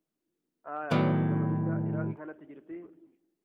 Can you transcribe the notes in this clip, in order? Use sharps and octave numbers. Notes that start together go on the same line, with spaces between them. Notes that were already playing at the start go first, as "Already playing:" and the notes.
A2 D#3 F#3 B3 D5